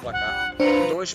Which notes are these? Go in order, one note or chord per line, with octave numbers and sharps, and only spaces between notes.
F#5
D4 F4 B4 C5 A#5 C#7